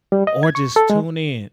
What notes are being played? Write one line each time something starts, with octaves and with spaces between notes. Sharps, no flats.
G3
D#5
G#6
C#6
A4
G#3